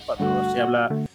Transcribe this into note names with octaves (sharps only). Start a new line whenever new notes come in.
G2 D3 A3 F#4
D3 A3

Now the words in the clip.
Cuando se habla